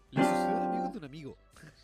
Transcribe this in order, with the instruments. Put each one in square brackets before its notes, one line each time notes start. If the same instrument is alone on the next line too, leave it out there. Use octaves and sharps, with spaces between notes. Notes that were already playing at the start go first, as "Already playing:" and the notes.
[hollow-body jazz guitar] F#3 C4 D4 F4 G4